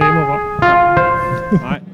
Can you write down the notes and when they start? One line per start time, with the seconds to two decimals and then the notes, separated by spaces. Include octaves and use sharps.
0.01 G#4
0.62 F4
0.97 C5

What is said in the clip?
i morgen. Ja. Nei,